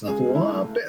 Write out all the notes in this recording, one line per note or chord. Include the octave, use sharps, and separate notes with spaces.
C#2 G#4
C#2
E4
A3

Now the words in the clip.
And I thought, well, a bit